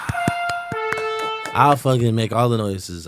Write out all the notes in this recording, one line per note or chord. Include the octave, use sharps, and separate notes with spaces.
F5
A4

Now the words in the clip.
I'll fucking make all the noises.